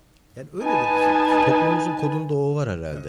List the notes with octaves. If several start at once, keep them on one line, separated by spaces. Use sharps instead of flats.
D#4 B4 G#5 A5